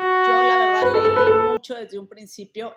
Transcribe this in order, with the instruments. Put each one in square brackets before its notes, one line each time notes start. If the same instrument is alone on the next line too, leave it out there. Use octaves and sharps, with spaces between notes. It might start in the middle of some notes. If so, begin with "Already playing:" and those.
Already playing: [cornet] F#4
[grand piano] B4
A4
A4
B4
A4